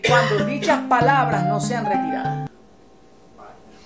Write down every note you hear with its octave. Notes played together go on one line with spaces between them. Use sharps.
D3 C5
G#3 D5
C4
D3 F5
G5
D3 F5
G#3
G#5
C4 G5
G5
D3 G5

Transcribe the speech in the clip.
cuando dichas palabras no sean retiradas.